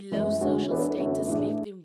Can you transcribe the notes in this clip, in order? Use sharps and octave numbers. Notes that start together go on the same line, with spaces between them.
F#2 E3 G#3
D3 G#3 C#4 F#4 C#5
E3 B3 D4 A4 C#5
F#2 D3 A3 C#4 F#4
A2 E3 A3 D4 G#4